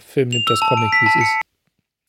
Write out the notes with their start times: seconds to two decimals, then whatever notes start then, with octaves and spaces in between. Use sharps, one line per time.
0.33 F7
0.47 E6
0.62 A5
0.77 D7
0.92 B6
1.06 A5
1.21 C#7